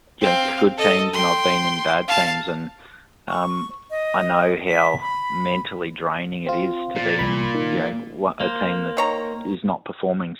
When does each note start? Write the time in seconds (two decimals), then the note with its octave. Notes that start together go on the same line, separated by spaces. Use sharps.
0.21 C4 F5
0.77 A4 D#5
1.13 G5 C6
2.08 F5 A5
3.29 C#6
3.91 D#5
4.67 B6
5.01 B5
6.46 C4 F4
6.95 A#2
7.19 C2 B5
7.55 D#3
8.41 A#3 C5
8.97 D#3 C#5 A#5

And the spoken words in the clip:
you know good teams and I've been in bad teams, and um, I know how mentally draining it is to be in you know a team that is not performing.